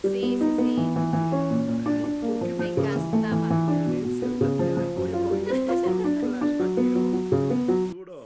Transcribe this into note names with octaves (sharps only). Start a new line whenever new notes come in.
G3
B3
D#4
B3
E3
E3
E3
C#4
A#2
A#2
D4
D4
A#3
F3
F3
C#3
E3
A3
E3
E3
D4
B2
B2
B3
C#3
F3
F3
F#2
F4
G3
C4
F4
F#3
D4
B3
D4
F#3
B3
F#3
F#3
C#3
B3
F#3